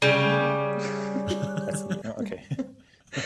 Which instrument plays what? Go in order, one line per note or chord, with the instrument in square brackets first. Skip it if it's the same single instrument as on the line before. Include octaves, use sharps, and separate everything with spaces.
[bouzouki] C#3 G3